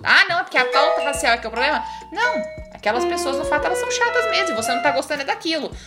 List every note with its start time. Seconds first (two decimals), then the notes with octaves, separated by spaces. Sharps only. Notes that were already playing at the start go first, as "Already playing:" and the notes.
0.56 B4
0.72 D#5 E5 G#5 D#6 A6 C#7
1.00 E7 F7
1.56 A5 A#5
2.22 D#5 C#7
2.94 F4
3.29 C#5
3.61 B4
4.06 E5
4.62 F5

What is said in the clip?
Ah, não, é porque a pauta racial é que é o problema? Não. Aquelas pessoas, no fato, elas são chatas mesmo. E você não tá gostando é daquilo.